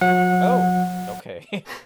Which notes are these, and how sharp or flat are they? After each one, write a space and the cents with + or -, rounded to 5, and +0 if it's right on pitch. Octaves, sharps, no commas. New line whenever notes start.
F#3 -40 F#5 -25